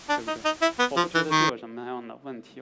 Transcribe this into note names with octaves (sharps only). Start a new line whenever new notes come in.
D4
D#4
D#4
E4
B3
F3
E3
D#3